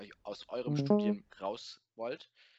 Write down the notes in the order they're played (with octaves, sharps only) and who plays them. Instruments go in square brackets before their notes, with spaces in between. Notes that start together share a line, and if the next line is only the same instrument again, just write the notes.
[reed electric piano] D3
C#3
G#3